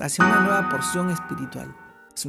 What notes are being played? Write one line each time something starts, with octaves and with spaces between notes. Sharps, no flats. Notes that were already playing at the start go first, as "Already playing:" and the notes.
E2 F#3 D6 D#6 F#6